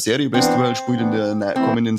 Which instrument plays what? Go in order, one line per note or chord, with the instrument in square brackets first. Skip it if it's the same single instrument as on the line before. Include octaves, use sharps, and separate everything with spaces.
[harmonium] E3 B3 D4 [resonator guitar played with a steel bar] C4
[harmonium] E3 B3 D4
[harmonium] E3 A3 E4 [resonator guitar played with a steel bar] C4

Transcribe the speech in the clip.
Serie Westworld, spielt in der kommenden